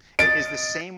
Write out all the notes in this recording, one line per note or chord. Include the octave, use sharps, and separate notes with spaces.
D#5 A6 D7